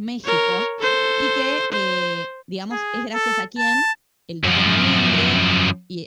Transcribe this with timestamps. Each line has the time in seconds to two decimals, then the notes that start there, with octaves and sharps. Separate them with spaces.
0.25 A#4 C#5
0.79 A4 C5
1.72 C5
2.71 G#4
3.14 A4
3.58 A5
4.44 F#2 F3